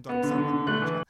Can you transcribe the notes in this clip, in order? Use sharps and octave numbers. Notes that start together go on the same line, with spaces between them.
B3
D3
D3
D3
A3 F#6
E3